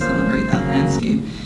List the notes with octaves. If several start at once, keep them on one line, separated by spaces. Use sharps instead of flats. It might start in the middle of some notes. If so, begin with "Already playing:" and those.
Already playing: F3 A#3 C#4 C5
C#3 F#3 A#3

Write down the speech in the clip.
celebrate that landscape.